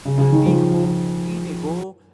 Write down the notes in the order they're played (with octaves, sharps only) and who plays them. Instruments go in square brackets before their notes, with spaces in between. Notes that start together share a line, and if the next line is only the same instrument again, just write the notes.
[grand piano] C#3
C#3
D#3
F3